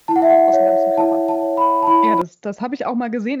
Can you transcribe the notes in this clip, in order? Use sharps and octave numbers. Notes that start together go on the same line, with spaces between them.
E4 A5
F#5
E5
F#5
C#5
E4 A5
A5
C#5
B5
A5
E4 B5